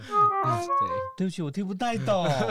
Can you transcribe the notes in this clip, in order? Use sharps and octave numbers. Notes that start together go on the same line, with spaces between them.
G#4
G4
D#4
F4
C#5
C5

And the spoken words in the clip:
对，对不起，我听不太懂。